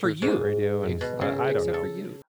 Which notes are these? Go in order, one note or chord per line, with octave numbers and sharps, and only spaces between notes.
G#2
B2
C#3
A4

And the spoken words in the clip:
for you, Smart Radio, and Ex- I, I don't know. for you.